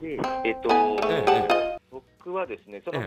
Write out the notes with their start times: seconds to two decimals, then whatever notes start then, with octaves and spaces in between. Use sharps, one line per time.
0.24 C4
0.69 B3 E4 G#5
0.98 G3 A3
1.27 G4 F#5 A5
1.50 F4 D#5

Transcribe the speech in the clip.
で、えっと、ええ僕はですね、そのええ。